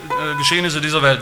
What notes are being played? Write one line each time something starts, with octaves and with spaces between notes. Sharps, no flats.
B4